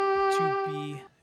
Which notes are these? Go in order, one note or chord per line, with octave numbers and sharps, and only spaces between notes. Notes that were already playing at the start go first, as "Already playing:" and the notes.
Already playing: G4